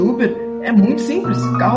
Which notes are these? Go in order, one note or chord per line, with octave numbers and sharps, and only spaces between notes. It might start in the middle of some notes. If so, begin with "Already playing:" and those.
Already playing: A#3
A#3
A#3
B2 E6
C#6
D#6